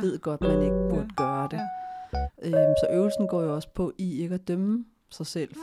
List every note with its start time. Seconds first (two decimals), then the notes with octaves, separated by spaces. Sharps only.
0.41 G1 F#3 G4 B4 C#5
1.18 G5 G#5 D6
1.58 F#5
2.13 C#2 F#5
2.53 C#5 D#5